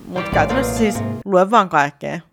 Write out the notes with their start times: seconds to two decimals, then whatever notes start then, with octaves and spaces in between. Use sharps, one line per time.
0.16 E3 G3 F4 G4 C5 D5
0.32 A1 G#2 C#3 G#3 D5 F5
0.49 B2 F#3 A#3 C4 F4 G#4 F5
0.76 A5
0.95 G#2 C3